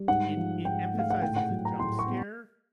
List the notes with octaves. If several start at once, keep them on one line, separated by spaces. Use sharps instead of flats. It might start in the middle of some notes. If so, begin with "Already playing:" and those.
Already playing: G3
G#2 F#5
F3
G#2 G5
A3 F5
F#5
A2 G5
F#5
F#3
A#5
A2 C6
C#6
B3